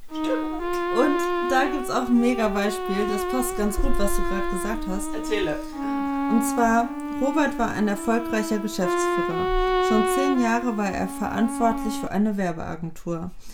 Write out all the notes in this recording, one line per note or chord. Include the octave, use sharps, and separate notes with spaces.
D#4
F4
F#4
G4
F#4
F4
D#4
C#4
D4
E4
F4
F#4
F4
C#4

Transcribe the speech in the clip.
Stimmt. Und da gibt es auch ein mega Beispiel, das passt ganz gut, was du gerade gesagt hast. Erzähle. Und zwar, Robert war ein erfolgreicher Geschäftsführer. Schon zehn Jahre war er verantwortlich für eine Werbeagentur.